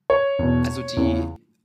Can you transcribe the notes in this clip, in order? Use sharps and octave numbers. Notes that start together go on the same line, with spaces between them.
C#5
E2 B2
E2 C#3 E3